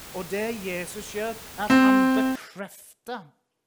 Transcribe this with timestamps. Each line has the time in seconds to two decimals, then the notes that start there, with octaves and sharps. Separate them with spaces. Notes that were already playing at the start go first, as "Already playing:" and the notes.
1.70 C4